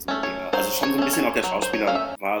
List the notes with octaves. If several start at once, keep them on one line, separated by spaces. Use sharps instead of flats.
A3 C#4
C#5
F#3 C5
C#5
A3 C#4
C#5
F#3
C5
C#5
A3 C#4 F5
E5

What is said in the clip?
so eher. Also schon so ein bisschen auch der Schauspieler war